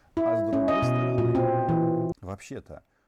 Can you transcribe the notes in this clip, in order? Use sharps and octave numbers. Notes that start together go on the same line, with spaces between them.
E4
C#4
D#5
B2
A#2
C4
E3